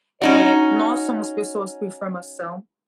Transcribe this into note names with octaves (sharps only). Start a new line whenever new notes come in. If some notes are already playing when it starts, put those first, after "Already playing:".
C#4 D#4 F#4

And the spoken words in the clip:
é, nós somos pessoas com informação